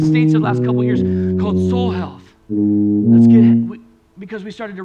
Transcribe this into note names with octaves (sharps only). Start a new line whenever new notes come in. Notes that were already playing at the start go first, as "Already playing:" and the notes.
Already playing: D#3
B2
F#2
F#2
G#2
A#2